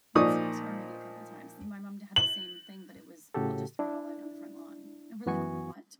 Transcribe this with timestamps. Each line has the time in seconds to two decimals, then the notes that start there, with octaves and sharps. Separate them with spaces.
0.15 A#2 F3 D#4 D5 C#6 D#6
2.16 F#7
3.34 A2 C#3 F#4 G4 A4
3.79 D4 E4
5.26 F#2 E3 B3 F#4 G#5 C#6